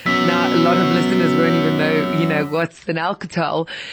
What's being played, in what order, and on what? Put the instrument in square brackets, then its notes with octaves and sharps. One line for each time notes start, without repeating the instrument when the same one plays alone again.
[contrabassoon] B2 [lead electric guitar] F#3 C#4 [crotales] E6 B6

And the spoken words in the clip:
Now, a lot of listeners won't even know, you know, what's an Alcatel.